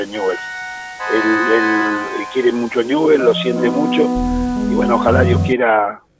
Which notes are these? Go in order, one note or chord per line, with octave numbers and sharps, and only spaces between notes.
F#5 A#5
C5 D#5 F#5 G#5 A5 B5
G5
F3 D#5
B3 D#4 F#4 B4
E1
G#3
F#2 D#3 F3 G3